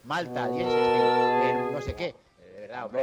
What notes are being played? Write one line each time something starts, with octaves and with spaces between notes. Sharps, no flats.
B2
A#4 B4 A5 E6
G#4